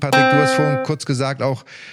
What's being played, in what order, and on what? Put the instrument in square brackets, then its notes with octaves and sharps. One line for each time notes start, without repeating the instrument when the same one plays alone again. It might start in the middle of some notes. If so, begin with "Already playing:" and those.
[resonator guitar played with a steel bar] C4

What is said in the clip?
Patrick, du hast vorhin kurz gesagt, auch